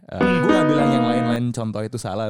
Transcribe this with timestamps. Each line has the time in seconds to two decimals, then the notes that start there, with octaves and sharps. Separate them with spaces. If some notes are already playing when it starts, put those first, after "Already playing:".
0.21 B3
0.49 D#4
0.78 A#3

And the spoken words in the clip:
Uh, Hmm. Gue nggak bilang yang lain-lain contoh itu salah.